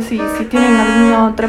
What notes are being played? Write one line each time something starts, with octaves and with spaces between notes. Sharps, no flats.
D#4 D5
A#3 C#4 C#5